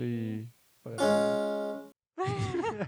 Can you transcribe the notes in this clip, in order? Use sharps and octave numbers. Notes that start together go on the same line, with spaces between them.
G#3 C#4 F4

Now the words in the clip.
Y Pagaron la luz.